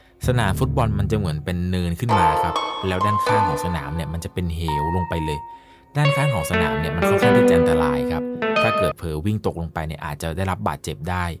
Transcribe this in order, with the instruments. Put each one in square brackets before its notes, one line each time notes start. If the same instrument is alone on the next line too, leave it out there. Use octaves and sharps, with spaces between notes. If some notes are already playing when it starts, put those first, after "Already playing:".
[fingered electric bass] D1
[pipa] D#3 F3 A4
C#6
C6
B3 D4
[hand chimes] A#5
[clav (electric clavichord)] C#5
A3
G3
B3
A3
D#5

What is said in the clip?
สนามฟุตบอลมันจะเหมือนเป็นเนินขึ้นมาครับแล้วด้านข้างของสนามเนี่ยมันจะเป็นเหวลงไปเลยด้านข้างของสนามเนี่ยมันค่อนข้างที่จะอันตรายครับถ้าเกิดเผลอวิ่งตกลงไปเนี่ยอาจจะได้รับบาดเจ็บได้